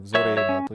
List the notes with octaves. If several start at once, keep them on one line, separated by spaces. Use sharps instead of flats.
F#3 C#5 E5
C#5 E5
C#4